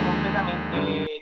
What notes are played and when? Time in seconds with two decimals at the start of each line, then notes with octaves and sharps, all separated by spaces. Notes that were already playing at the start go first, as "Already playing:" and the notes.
Already playing: D#2 D3 F3 G#3
0.73 F#2 D3 G3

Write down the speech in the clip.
completamente